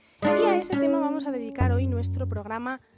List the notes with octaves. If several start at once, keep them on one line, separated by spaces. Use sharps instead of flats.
G#3 D4 F4
C#4
F#2